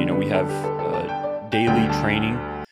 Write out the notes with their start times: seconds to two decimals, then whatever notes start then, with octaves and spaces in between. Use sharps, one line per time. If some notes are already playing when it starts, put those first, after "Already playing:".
Already playing: E2 D3 G3
0.11 B4
0.34 A4
0.49 G4
0.64 A4
0.79 A4
0.94 A5
1.09 G5
1.23 D5
1.52 G5
1.67 D2 D3 G3 G5
1.89 A5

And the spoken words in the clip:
You know, we have uh, daily training